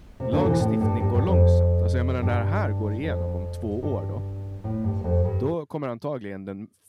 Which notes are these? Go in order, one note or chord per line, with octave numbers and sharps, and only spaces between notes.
C3
A#2 D3
C3 E3
A2
G2
G2
G2
F2
G2
F2
G2
A2
G2
F2
G2